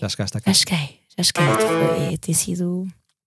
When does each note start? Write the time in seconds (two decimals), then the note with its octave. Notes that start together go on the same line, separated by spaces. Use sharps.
1.38 F3
1.47 A2
1.57 A3
1.67 E3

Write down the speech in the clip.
Já chegaste à Já Kate cheguei, já cheguei. Foi, tem sido